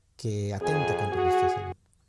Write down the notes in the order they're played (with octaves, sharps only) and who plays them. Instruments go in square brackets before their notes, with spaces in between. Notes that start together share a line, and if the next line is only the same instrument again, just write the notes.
[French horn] F2 [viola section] G#4 G#5
[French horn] F#4 [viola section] G#4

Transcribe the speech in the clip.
que atenta contra nuestra salud.